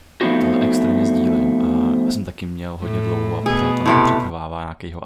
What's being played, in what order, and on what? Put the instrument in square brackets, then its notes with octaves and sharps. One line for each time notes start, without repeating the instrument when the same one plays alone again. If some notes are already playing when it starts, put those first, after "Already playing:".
[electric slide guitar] F3 A3 B3 C4 D#4 F#4
[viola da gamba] A2 A3
[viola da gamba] B2 [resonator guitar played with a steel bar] G#4
[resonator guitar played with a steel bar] A2 C3 G4